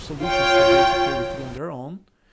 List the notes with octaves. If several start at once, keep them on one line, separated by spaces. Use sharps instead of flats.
F4 C#5 G5